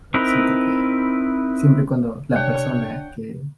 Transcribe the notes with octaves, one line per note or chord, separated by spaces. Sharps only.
C4 D#4 E4 A#4 B4
C3 D4 C#5 F#5 G5